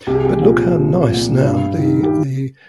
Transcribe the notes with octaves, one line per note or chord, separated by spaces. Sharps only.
C2 G4
G#4
G4
A#2 F3
C2
A#2 F3
G2
D#3
G4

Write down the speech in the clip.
But look how nice now the the